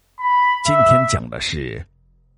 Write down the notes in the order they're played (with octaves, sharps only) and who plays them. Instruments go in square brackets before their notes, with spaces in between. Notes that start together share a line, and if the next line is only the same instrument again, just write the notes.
[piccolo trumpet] B5
E5